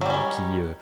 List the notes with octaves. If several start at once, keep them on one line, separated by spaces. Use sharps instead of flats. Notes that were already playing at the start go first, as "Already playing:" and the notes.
D#3 F#3 G3 C#4